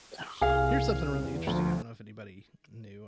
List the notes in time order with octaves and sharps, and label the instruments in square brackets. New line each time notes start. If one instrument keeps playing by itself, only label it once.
[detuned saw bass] C2 [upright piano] G#4 F5
[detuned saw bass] E2
[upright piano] D2 [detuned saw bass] F3